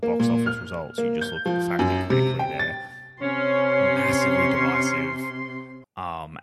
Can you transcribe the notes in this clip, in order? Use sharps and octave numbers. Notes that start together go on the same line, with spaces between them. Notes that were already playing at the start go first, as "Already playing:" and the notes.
A#3
A#2
F6
A#3
G6
F3
F#2
C3
G5
A6
C3 C#4 C6